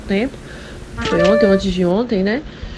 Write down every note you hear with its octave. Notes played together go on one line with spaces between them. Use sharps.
A#3
A4
D4
D5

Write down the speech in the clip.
tempo, foi ontem, antes de ontem, né?